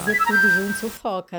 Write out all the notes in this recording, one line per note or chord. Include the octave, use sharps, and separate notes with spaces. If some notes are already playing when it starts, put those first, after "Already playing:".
G#6
B6
E6
A#5
G6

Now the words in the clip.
fazer tudo junto, sufoca.